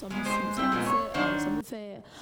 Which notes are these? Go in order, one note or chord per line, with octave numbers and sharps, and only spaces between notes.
G#3 B3
G#3 G4 C5
C4 E4 G5
A#2 G#3 B3
C#5
D#3 D4 C5 C#5 F#5